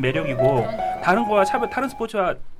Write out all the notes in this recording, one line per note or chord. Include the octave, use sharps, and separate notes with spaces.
C5
C#5
D5
D#5
E5
F5
F#5
G5
G#5
G#5
G5